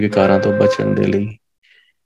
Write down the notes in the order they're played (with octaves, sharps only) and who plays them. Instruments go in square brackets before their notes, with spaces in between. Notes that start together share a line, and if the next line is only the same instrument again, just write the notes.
[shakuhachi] C5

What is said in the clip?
ਵਿਕਾਰਾਂ ਤੋਂ ਬਚਣ ਦੇ ਲਈ।